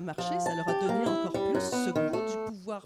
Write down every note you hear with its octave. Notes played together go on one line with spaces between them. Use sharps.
F3
A5
G4
A#3
E4
G3
F#2
B3
D#3
A3